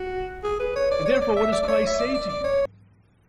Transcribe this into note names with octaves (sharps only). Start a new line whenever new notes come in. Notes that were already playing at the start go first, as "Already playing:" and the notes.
Already playing: F#4
G#4
B4
C#5
D5
C#5
D5
E5
D5
D5
C#5
E5
D5
D5
D5
C#5